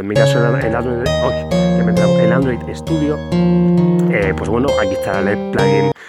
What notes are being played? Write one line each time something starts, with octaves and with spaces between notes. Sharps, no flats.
C#3 C#5
D#2
D#2 D#5
F3 C#5
C#3 C5
D#2
D#2 C#5
F3
D#3
D#2
D#2 C5
G3
C#3 A#4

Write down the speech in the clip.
En mi caso, el Android, que me el Android Studio eh, pues bueno, aquí está el plugin